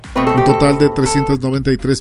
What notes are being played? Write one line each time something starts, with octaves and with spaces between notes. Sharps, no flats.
B2 A3 C4 B4
A4
G4
A4
A4